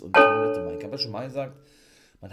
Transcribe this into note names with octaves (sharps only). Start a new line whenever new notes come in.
D4 A4 C#5 A5